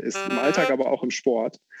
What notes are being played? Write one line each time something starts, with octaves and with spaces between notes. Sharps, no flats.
G3
G3
G3
C4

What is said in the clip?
ist, im Alltag, aber auch im Sport.